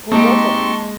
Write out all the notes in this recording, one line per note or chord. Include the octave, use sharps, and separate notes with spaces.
G#3 A#3 C4 D#4 G4 A5 C6 C#6